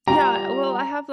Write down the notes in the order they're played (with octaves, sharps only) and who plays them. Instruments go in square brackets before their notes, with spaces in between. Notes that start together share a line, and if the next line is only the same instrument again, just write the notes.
[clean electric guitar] G3 F4 G4 [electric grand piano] A#5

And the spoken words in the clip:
yeah well i have